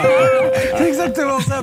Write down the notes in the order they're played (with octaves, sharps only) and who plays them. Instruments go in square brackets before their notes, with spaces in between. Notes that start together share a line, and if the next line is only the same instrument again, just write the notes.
[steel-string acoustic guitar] C5